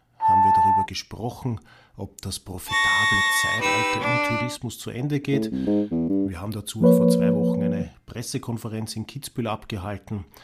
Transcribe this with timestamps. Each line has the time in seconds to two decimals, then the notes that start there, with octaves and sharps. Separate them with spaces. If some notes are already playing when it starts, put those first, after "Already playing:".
0.23 A5
2.67 A5 C#6 A#6
3.59 D#4 G4 B4 E6
4.00 D4
5.32 A2
5.51 C2
5.66 G#2
5.91 E2
6.09 G2
6.81 F3 A#3 B4 C#5